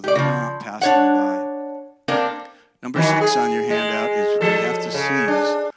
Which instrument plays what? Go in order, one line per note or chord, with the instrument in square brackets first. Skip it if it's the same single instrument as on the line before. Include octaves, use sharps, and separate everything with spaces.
[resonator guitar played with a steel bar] G4 D5
C#3 F3
D4 C#5 F#5
A#3 C4 D4 A#4
[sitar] D#3 E3 F#3
G#4
G#3
F3 A4
C#3
D4